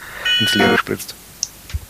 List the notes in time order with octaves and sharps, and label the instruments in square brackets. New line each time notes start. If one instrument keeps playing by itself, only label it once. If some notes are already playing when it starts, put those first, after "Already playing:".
[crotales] F#6 A#6 D#7 F#7
[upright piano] F#3 A#3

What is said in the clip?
ins Leere spritzt.